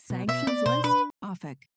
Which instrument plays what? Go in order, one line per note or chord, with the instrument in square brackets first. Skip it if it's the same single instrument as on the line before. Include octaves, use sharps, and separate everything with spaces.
[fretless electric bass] B2
[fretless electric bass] B2 [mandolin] E5
[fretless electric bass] B3 [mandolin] D5
[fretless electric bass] B2 [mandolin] C5
[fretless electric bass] D4 [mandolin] B4